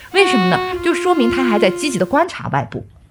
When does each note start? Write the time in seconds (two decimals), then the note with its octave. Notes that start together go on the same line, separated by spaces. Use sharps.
0.15 F#4
0.78 F4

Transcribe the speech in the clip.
为什么呢？就说明他还在积极的观察外部，